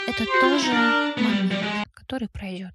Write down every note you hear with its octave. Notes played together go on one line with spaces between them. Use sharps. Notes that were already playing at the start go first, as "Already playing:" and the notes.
Already playing: G4
F#4 C5
F4
E4
D#4
D4 A#4
B3
G3
G3
G#3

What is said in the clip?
Это тоже момент, который пройдет.